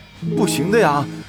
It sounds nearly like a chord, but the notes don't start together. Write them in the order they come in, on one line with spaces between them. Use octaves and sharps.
E3 A3 G#4 D#4